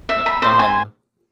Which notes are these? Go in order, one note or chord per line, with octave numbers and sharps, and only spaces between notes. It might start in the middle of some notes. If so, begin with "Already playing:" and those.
E5
B5
C5
G#5